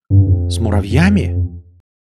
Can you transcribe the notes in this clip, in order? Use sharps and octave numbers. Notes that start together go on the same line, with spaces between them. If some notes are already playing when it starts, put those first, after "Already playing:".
G2
F2
F2